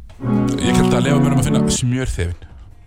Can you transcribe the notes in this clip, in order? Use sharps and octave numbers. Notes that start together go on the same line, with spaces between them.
B2 G#3 C#4
B2 F#3 B3
C#3 E3 B3
F#2 D3 F#3 A3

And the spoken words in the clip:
Ég kælt að lefa munum að finna smjörþefin